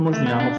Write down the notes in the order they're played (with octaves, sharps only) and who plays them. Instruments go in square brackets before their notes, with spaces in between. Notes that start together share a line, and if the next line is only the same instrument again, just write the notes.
[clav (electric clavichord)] A3
B3
D4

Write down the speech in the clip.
možné, já moc